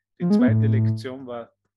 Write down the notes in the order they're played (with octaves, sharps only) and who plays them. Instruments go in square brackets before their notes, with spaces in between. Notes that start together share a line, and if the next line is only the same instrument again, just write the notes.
[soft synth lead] F3
G#3
B3
A2